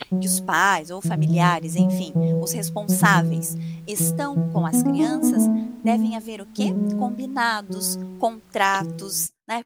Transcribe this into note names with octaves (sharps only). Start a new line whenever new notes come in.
F#3
E3
D#3
E3
F#3
E3
F#3
E3
E3
E3
E3
E3
B3
C#4
D#4
D#4
B3
A3
A3
G#3
F#3
G#3
F#3
E3